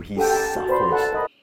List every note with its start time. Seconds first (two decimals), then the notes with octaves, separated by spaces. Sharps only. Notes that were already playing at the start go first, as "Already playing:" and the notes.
0.17 G4 A4 F#5 G5
0.33 A5 A#5
0.56 F#4 A5
0.69 B4 C5 D5 B5 C6
0.91 A4 F#5 A5
1.13 A#4 D#5 B5